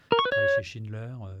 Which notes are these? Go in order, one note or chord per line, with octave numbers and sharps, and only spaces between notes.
A#4
C#6
B4
C#5